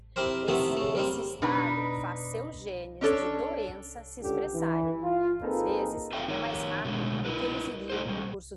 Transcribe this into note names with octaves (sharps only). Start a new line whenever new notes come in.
C4 E4 G4 A#4 C5
C3 D#3 A3 B3 C4 E4
C#3 A3
G3 A#3 C4
B2 D4 D#4 B4
C#4 D4 A4 C#5
C#2 D3 G4
E3
F4
A#3 C4 D#4 G#4 A4 B4
F4 A4 A#4 E5 F5 G5
D#3 D#4 A#4 C#5
B2 D3 F3 G#3 A3
E4 A#4 B4
A3 D#4 C5
A#2 G3